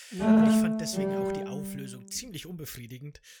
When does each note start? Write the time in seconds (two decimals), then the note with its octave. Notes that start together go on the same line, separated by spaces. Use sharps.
0.20 A3
0.94 G3